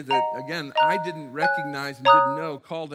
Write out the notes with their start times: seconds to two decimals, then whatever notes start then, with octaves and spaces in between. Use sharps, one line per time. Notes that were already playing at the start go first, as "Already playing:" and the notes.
0.11 D#5 F#5 A#5
0.75 D#5 A#5 F#6
1.41 C#5 G#5 F#6
2.05 C#5 A#5 D#6 F#6